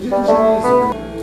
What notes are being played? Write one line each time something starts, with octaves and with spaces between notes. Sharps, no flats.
G3
A3
B3